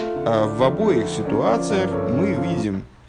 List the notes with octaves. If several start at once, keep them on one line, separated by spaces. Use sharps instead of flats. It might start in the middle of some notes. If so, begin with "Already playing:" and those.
Already playing: A3 F4
D3
D4
F2
A3
D3
C#4 A#4 D5
F3 A#4 D5
G2 A#4 D5
G2 A4 C#5
C#4
F3